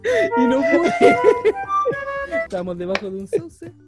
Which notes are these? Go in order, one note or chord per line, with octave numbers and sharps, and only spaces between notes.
E5
A#4
E5
F5
F5
B4
G5
D6
C#5
C#5
E5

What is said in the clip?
Y no pude. Estábamos debajo de un sauce